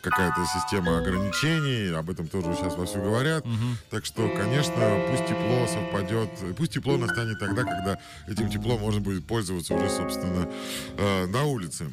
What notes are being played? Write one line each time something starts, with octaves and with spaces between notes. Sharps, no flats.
F#5 A5 B5 C#6 D#6 F#6
B1 B3 G#6
D5 C6 C#6
D#6 F6 B6
D3 C#4 D4
G#2
E3 F3 F#4
G4 C5 E5
F3
F#6
G2
F5
G1 G#2
G#3 C4 F#4 G#4 C#5 D#5